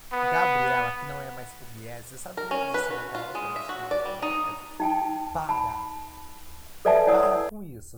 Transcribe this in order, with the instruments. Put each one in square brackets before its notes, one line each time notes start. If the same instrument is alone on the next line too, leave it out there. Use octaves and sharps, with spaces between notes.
[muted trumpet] B3
[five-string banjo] A#4
C#4
B4
F#4
F4
G#3
E5
F#4
D5
G3
D#4
[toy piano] D#4 G5 A5
A5 B5
A4 B4 D5 E5 G#5 A5
E4 C#5 D5 F#5 D#6 E6